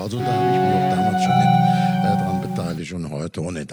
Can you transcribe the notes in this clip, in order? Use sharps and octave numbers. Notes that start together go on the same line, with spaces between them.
C#3 F#3 F#4 F#5
C3 E3 G5